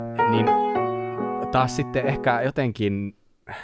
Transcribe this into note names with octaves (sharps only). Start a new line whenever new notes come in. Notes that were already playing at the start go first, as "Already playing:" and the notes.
Already playing: A#2
A#4 A#5
G#3 B3
G#4 G#5
A#2 F#4 F#5
G#3 B3
B2
G#3 B3